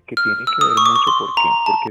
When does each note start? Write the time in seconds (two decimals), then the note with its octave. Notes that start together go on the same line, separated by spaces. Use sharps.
0.17 F6
0.47 E6
0.61 D#6
0.77 C#6
0.86 D6
0.96 C#6
1.07 C6
1.37 A#5
1.66 A5